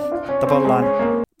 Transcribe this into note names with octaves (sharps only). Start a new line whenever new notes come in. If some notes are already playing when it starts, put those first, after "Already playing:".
Already playing: D4
F4
C#4
C4
G#3
C#4
A#3